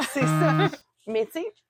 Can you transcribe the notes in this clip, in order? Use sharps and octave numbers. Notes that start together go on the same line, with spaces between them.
D#3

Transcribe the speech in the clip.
c'est ça. Mais tu sais,